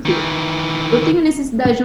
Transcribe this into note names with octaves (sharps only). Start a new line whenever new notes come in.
D#3 E3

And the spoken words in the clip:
quê? Eu tenho necessidade de